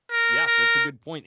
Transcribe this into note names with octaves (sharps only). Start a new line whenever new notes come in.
A#4
A#4